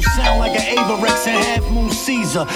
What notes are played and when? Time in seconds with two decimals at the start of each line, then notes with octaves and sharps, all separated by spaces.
0.02 A#5 F6 G6 A#6 D7
0.24 C#5 D#5 F5 F#5 A5
0.45 C#5 G5
0.77 D5 G5 A#5 D6 D#6
1.06 B4 D#5 A#5 D6 F6 G#6
1.35 G#4 D6 B6 D#7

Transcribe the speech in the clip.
Sound like an Avirex and Half Moon Caesar.